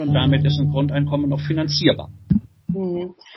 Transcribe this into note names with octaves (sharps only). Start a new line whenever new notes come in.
F2 G#2 D3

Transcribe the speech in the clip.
und damit ist ein Grundeinkommen noch finanzierbar. Mhm.